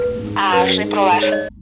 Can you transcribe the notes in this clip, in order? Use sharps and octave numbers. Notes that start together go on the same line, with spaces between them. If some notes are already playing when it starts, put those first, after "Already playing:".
Already playing: B4
G#2
F#2 B4
G#2
G#2 A4
C#5
D#5